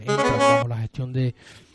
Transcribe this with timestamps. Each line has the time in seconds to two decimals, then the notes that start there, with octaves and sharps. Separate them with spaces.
0.08 G#3
0.17 C#4
0.23 B3
0.38 C#4